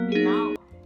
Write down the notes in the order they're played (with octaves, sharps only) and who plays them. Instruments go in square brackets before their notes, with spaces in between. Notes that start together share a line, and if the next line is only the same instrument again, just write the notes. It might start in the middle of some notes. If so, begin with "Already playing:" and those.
Already playing: [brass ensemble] F#3 A#3 [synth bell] B3
[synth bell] D#4 G#4